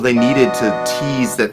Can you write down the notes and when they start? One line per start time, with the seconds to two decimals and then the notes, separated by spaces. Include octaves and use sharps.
0.17 B3 D4 F#4 D#5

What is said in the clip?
they needed to tease that